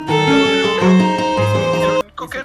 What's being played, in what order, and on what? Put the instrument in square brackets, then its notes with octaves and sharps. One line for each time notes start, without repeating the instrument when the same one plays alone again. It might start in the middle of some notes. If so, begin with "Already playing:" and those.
Already playing: [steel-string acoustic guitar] D#4
[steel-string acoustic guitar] D#3 [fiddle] A4
[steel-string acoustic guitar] C#4
C#4
G#3
[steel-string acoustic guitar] F#3 [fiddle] C5
[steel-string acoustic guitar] D#4
D#4
G#2
E2
D#4